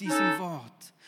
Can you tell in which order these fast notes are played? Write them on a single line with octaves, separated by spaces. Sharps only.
D#4 C#4 A4